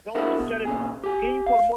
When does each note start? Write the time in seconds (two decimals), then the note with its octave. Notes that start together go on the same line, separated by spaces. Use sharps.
0.15 D4 E4 F#4 G#4 A#4
0.38 B2
0.65 A#2 C#3 G#4
1.04 G4 G#5
1.46 F5